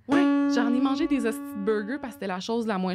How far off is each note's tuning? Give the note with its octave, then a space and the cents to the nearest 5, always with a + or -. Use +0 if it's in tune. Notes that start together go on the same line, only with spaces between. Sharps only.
C#4 +35